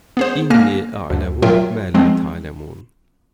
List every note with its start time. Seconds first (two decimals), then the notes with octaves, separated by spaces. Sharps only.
0.17 B3 G#4 C5
0.50 D3 A#3 G#5 F6 A#6
1.10 D2
1.42 A#2 F#3 F4 A#4 E5 G5
1.94 F3 G#3 C4